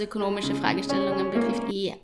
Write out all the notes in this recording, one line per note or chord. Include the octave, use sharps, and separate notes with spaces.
G#3
C#3
C#3
C#4
C#4
A#3